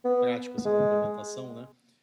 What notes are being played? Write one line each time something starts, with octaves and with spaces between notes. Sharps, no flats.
B3
G#3